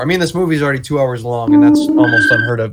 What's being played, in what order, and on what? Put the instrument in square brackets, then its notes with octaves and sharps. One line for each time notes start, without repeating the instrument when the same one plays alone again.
[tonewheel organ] D4
D#4
G6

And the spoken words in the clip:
I mean, this movie's already two hours long, and that's almost unheard of.